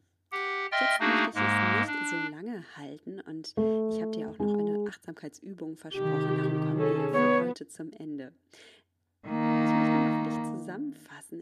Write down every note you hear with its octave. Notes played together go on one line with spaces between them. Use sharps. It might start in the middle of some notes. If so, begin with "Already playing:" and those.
G4 F#5
D#5 E5 G5 C6 F6 A6
A3 A#3 D4 D#4 F#4 G#4
G#2 G#3 A#3
D4
A3
G#3
C3 D#3 G4
C#4 G#4 A4
B3 C#5
D#3 A#3